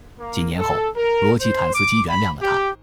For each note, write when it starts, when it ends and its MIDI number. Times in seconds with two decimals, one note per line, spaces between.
0.19 0.49 58
0.58 0.88 69
0.96 1.32 70
1.41 1.72 72
1.74 2.01 86
2.08 2.31 83
2.40 2.70 67